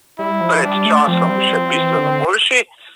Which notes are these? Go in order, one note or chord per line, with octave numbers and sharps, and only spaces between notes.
G3 E4
F3
G3 D4
A3
F3 C4
G3
F3
E3
D3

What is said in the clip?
pred časom še bistveno boljši.